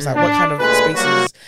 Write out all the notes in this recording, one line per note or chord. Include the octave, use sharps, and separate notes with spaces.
D4
D2 A#2 G#3 B4
F#3 G3 A#3 F#4